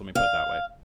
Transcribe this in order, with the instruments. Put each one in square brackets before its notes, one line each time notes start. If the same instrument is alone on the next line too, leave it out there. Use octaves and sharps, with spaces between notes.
[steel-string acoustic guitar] F5